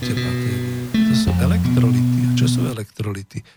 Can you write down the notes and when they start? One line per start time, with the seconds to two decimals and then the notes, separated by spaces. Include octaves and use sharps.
0.02 B2
0.17 B2
0.94 A3
1.27 F2
1.64 B2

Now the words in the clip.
tie batérie? To sú elektrolity. A čo sú elektrolity?